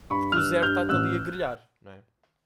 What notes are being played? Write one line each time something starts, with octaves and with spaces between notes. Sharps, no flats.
G2 B5 C#6
F6
G2 E6 F#6
G2 F6 G6
A1 E6 F#6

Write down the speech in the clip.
porque o zero está-te ali a grelhar, não é?